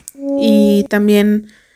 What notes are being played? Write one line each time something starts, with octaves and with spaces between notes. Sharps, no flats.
C#4